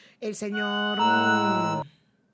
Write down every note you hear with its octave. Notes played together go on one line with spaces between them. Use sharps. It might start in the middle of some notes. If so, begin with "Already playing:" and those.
F#5
A2 G#3 A#5 E6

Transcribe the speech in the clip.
El señor... mm,